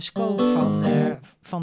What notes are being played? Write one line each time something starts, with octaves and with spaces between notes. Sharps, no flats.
G3
B3 D4 F#4 A4
G#2
D#3 G3 A#3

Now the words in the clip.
scope van, van,